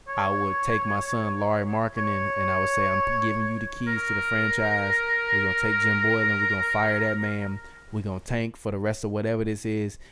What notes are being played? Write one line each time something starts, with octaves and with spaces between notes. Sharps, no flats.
C#5
C#5
A#4